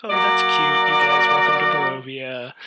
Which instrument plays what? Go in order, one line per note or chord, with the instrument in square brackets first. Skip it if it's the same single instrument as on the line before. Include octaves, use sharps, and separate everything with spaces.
[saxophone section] F#3 A#3 D5